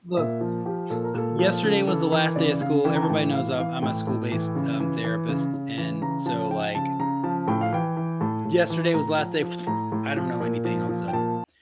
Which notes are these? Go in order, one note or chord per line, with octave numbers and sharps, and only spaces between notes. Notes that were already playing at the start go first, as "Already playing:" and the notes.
A#2 E5
F3
F3 G4
A#2 A4
A#4
A#2 A4
F3
C#3 A4
E3 A4
E3 A#4
C#3 D5
C#3 F5
E3 G5
A#5
A5
A2 G5
E3 F5
E3 F5
A2 G5
A2
E3
C#3
E3
E3
C#3
C#3
E3
C#3 A#5
F3 A5
F3 G5
C#3 A5
C#3 A#5
F3 A5
A2 G5
F5
E3 G5
E3
A2 A5
A2
E3
A2 A#5
F3
F3
A2 A#5
A2
F3
A#2
F3
F3
G5
A#2 A5